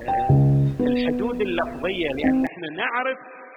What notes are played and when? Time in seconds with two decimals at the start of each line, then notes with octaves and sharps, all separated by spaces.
0.08 G5
0.29 C#2
0.79 B3
2.24 C4